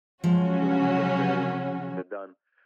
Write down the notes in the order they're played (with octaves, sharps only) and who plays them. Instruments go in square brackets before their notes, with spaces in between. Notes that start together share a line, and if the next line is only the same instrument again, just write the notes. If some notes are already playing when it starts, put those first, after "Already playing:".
[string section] C#3 F#3 C#4 F#4 [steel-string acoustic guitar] F3 G#3